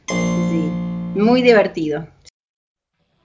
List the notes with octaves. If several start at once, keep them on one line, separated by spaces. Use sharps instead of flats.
A#1 C6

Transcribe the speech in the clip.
sí, sí, muy divertido.